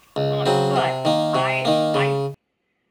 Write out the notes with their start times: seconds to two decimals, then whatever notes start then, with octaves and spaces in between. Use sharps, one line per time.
0.16 C#2
0.46 C#3 F#3 C4
0.76 C3
1.05 D#3 A#3
1.35 C3
1.65 D#3 A#3
1.94 C#3